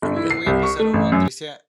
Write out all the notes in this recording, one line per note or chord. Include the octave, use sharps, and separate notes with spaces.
G1
E4
C7
C2
C#6
A3
A1
F#2